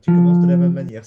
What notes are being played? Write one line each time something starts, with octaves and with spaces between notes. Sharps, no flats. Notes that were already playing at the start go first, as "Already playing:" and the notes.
F3